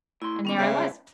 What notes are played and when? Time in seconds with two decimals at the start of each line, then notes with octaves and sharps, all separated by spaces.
0.22 A2 E4 C6
0.45 D#3 G#3 B3 C#4 D6
0.59 C#3 G4 G#4 E5 F5